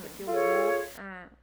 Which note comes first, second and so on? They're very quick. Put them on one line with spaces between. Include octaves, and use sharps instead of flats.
A4 F4 G#4 C#5 C5